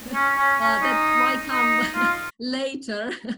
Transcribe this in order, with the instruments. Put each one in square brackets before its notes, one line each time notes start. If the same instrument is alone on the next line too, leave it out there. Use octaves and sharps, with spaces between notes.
[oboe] C#4
C#4
C#4
D#4
D#4
F4